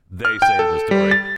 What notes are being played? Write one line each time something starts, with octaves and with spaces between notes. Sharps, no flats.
F6
G5
A4
G3
A6